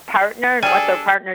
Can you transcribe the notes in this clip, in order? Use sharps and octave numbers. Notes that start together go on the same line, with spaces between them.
G3 D4 G#4 A4 D5 G5 G#5